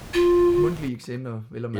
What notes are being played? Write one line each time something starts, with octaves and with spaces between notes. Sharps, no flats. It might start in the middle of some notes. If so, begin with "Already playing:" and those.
F4